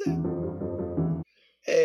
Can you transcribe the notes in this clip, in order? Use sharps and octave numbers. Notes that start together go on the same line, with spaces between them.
E2 E3
F2 F3
G2 G3
F2 F3
F2 F3
E2 E3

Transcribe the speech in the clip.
é. É